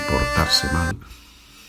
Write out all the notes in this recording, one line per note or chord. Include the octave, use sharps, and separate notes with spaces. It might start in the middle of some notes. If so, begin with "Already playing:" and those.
Already playing: D4
C4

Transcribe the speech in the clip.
portarse mal.